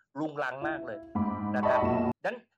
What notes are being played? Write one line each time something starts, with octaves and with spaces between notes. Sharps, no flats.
E4
G#2 B5 D6
D#5 E5 F#5 A5 B5 C#6
B1 A#2 E7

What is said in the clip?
รุงรังมากเลยนะครับดังนั้น